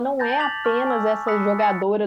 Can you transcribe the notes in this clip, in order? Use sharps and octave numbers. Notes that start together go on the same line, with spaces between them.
A5 G6 A6 A#6
D6 A6 B6 F7 F#7
A5 C#6 F6
G#5 E6
B5 D#6 E6 F#6 B6 C#7
A6 C#7